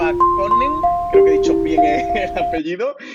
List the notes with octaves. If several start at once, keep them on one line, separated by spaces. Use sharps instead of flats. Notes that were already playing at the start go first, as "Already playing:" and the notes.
Already playing: F4
C6
C6
F5
G4
E4
F5
F5
F5